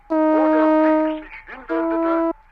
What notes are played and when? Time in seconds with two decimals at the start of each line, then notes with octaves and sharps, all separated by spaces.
0.11 D#4
1.70 E4